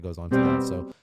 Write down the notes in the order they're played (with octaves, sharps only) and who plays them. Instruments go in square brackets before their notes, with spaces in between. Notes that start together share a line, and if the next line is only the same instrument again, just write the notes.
[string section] B2 G3 C4